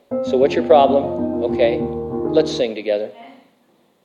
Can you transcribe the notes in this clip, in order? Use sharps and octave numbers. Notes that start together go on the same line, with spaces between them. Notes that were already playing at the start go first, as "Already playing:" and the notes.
C4 C5
F2
F3
F2
C4
F2
F3 D#5
F2 D#4
A#3 F4
D#2 F4
D#3
D#2
A#3
D#2 F4
D#3 G#4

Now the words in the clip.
so what's your problem? Okay, let's sing together.